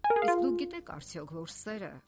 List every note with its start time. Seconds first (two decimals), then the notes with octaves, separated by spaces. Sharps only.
0.04 G#5
0.10 A#4
0.16 G#4
0.22 F5
0.28 F4